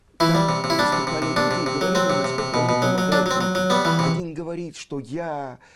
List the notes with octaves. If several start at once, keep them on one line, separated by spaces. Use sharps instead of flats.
E3 E4
G3
C3
C3
E4
G3 D4
C3
C3
C3
C3 D4
C3
C3
F#3
F#3 C4
C3
C3
C3
B2
B2
F#3
F#3
F#3 D4
F#3 C4
F#3
F#3
G3 B3
E3
C3